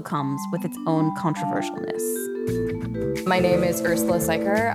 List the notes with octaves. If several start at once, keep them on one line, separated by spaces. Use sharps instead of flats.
G3 A5 C6
G3
B3
D4
G3 G5 B5
G3 G5 B5
D4 F5 A5
F4 E5 G5
F4 A4
B3 A4
F4 G4
B3 A4
E4 A4
A3
E4 G4 B4
A3
E4 A4 C5
C5
A3 B4 D5
E4 C5 E5
A3 B4 D5
E4 A4 C5
A3 B4 D5